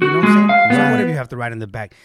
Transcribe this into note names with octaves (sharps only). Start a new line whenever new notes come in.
F#4
G#3
F5
B3